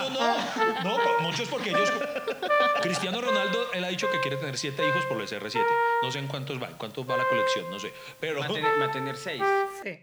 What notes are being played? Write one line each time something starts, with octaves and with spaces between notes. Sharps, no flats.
A#3
A4
A#4
D5
D5
C5
C5
C5
A#4
C5
A4
G4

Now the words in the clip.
no, no, no. No, muchos porque ellos. Cristiano Ronaldo, él ha dicho que quiere tener siete hijos por lo de CR7. No sé en cuántos va, en cuántos va la colección, no sé. Pero. Va a, tener, va a tener seis. Sí.